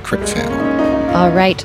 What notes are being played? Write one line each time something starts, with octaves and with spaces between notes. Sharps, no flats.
G3
G#3
A#3
C#4
D#4
C#4
D#4
D#4
F4
F4